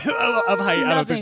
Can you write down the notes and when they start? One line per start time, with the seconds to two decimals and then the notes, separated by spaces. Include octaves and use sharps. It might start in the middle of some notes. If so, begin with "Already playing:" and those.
0.10 A#4